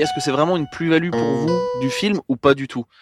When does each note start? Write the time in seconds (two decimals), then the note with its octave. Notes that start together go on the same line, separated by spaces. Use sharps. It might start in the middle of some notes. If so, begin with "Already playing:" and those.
0.04 F#5
1.13 A#2
1.48 B4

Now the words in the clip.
Est-ce que c'est vraiment une plus-value pour vous du film ou pas du tout?